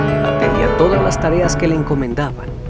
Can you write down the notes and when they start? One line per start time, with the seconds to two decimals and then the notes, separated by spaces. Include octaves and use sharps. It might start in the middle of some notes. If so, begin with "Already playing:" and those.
Already playing: D2 D3 G#3
0.08 E5
0.26 C#5
0.41 D2 D3 G#3 B3 B4
0.54 D5
0.62 B4
0.67 A4
0.80 D5
0.92 E1 D2 C#3 E5
1.42 D2 D3 A3 C#4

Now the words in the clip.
Atendía todas las tareas que le encomendaban,